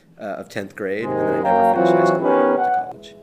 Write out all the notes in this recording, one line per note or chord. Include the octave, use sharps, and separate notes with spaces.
D#2 G#2 C3 D#3 G#3
F#2 A#3 C#5 F5 G5 A#5
E3 F#3 C4 F4 F#4
B3 C#4 D#4 G4 A#4 B4
F#5